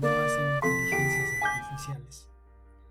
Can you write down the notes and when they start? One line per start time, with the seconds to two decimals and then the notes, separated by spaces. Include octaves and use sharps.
0.03 A#3 D5
0.62 F2 A4 C6 B6
0.92 E2 G4 D7
1.41 G#5 D6 G6